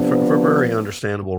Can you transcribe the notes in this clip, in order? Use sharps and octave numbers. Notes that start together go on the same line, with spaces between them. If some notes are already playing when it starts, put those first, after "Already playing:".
Already playing: C3 F3 B3 D4